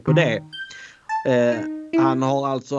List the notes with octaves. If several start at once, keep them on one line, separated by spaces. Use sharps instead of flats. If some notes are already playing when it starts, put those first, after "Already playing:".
D#3
G6
A5
D#4
E4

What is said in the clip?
på det. Eh, han har alltså